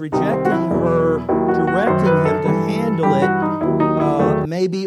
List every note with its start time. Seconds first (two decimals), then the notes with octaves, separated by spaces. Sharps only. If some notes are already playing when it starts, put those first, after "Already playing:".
0.12 C2 C3 D#3 D#4
0.32 C4
0.45 F#4
0.52 E4
0.71 E2 B2 F#3
1.29 D#2 D#3 F#3 E4
1.48 F#4
1.67 F#4
1.87 F#2 D#3 F#3 C5
2.06 B4
2.25 A4
2.45 G2 E3
3.03 G2 E3 G4
3.22 F#4
3.42 D#4
3.61 D#2 D#3 F#3 E4
3.80 D#4
4.00 E4
4.19 E2 D#3 F#3 A3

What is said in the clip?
rejecting her directing him to handle it, uh, maybe,